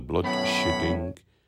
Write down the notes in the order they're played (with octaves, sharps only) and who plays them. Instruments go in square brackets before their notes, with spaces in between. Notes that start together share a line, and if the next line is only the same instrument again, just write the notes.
[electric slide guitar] F#2 B3 [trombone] A2 [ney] C#5 [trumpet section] F#5 B5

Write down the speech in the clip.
blood shedding